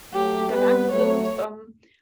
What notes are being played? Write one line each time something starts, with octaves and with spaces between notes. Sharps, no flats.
F#3 A3 G4
G3 B3 B4
F#3 A3 C#5